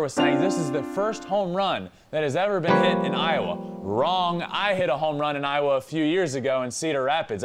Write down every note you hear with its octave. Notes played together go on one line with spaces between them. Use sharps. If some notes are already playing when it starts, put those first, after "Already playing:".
C4 D4 F4 F7
F3 G3 A#3 B4 C#5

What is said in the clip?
was saying this is the first home run that has ever been hit in Iowa. Wrong. I hit a home run in Iowa a few years ago in Cedar Rapids.